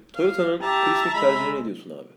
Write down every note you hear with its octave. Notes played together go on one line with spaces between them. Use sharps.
F5
G4 E5 A5 A#5
G#3 B5